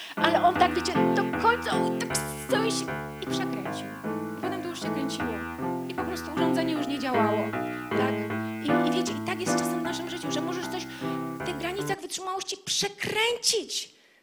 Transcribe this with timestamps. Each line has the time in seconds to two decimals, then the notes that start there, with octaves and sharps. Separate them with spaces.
0.17 G#2 F3
0.56 E2
0.95 C3 F3 A3
1.33 E2
1.72 C3 F3 A3
2.10 D2
2.49 C3 E3
2.88 D2
3.27 C3 E3
3.65 G#1
4.04 G#2 E3 A3
4.43 G#1
4.82 G#2 E3 A3
5.20 E2
5.59 C3 F3
5.98 E2
6.37 C3 F3
6.75 B1
7.14 A2 G#3
7.53 B1
7.91 A2 G#3
8.30 A2
8.68 E3 B3 D4 F4
9.07 A2
9.46 E3 B3 D4 F4
9.85 C2
10.23 C3 E3
10.63 C2
11.01 C3 E3
11.40 D2
11.78 D3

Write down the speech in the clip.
ale on tak, wiecie, do końca tak coś i przekręcił. I potem to już się kręciło. I po prostu urządzenie już nie działało. Tak? I, I wiecie, i tak jest czasem w naszym życiu, że możesz coś w tych granicach wytrzymałości przekręcić.